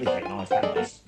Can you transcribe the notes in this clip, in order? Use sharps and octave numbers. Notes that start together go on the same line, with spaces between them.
B3 G#4 C5 D5 A#5
F4 G#5
A#5
C5 F#5 G5
G#4 A4 D5 D#5
A#3 B3 F#4 A4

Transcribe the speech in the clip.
Dije, no, esta no es.